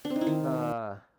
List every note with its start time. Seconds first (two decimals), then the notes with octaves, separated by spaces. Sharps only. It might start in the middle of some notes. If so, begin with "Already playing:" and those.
0.05 D4
0.10 C4
0.16 D#4
0.21 E4
0.27 D#3